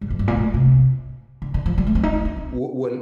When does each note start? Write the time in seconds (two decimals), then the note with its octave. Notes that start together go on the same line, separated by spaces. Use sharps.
0.01 G2
0.10 F2
0.19 G2
0.28 A#2
0.37 A2
0.54 C3
1.42 D3
1.54 D3
1.66 F3
1.78 G3
1.87 A3
1.95 C4
2.03 D#4
2.13 D4
2.25 D4
2.36 C4